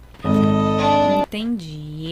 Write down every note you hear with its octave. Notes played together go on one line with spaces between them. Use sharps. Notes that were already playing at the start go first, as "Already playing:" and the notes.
G#1 A4 D#5
D4